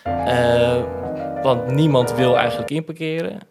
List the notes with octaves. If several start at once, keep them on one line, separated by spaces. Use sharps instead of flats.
F1 F2 D3 F3 D5 F5
G#5
D#5 F#5
B4
A#4
B4
F2 D#3 F#3 D#5 F#5
D5 F5
D5 F5
B4
A#4
B4
D#2 D3 G#3 B3 A#4 D5
D5 F5
D5 F5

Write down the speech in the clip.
Eh, want niemand wil eigenlijk inparkeren.